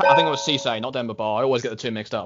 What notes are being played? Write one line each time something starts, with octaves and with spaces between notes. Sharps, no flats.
C#5 E5 A5 A#5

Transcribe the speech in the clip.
I think it was Cisse, not Demba Ba. I always get the two mixed up.